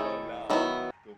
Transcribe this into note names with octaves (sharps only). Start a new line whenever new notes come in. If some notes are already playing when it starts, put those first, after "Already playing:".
Already playing: D#3 A3 E4 G#4 C#5
D#3 F#3 B3 E4